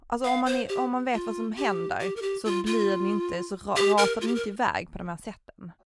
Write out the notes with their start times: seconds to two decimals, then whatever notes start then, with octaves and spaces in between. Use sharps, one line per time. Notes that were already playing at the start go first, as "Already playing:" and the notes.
0.24 F5
0.46 C5
0.69 G4
1.13 F4
1.57 G4
2.00 G4
2.16 A#4
2.22 G4
2.45 F4
2.66 F4
3.76 G4
3.98 A#4
4.21 F4
4.27 G4
4.35 A#4